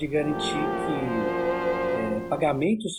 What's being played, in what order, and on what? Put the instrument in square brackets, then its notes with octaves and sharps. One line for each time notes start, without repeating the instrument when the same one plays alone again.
[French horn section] F#2 A#2 F3 [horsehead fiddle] A3 G4
[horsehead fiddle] C5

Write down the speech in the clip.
de garantir que é, pagamentos